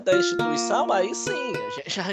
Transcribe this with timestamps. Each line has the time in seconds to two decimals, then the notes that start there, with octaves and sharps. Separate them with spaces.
0.12 F4
0.39 A#3
1.27 B4
1.54 B4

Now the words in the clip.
da instituição, aí sim, já,